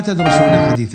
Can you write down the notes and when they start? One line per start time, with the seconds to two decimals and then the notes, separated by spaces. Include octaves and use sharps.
0.19 F5
0.26 D3 D#5 G5
0.48 F2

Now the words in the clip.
تدرسون حديث